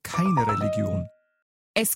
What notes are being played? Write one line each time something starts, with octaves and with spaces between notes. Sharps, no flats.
D6
D6
A#5
E6
D#5